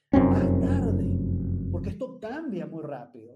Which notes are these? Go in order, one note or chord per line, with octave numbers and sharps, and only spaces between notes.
F1 F#2 C4 C#4